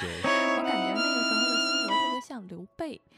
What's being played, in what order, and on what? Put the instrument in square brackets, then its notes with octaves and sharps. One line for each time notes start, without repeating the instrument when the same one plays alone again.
[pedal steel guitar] C4 D#4 E4 [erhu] C#5
[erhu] F#5
F6
B5